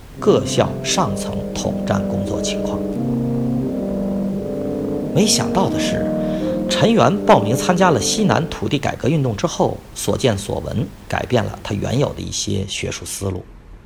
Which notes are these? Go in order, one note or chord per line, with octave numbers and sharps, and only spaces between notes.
G1 F2 C3
G#2 D#3 G3
G1 F2 D#3 G3
G2 D3 G#3 D#4
C3 D#3 A#3
G1 F2 D#3 G3
G#1 G2 D3
G#1 G2 D#3 A#3
F2 D#3 G3 A#3 D#4
G2 F3 A#3 F4 C5
G2 D3 G#3 D4 G4
G1 F2 D3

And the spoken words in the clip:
各校上层统战工作情况，没想到的是。陈元报名参加了西南土地改革运动之后，所见所闻改变了他原有的一些学术思路。